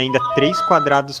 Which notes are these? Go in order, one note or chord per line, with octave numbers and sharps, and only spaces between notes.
B5
D#6
E5
D#5
E6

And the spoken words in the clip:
ainda 3 quadrados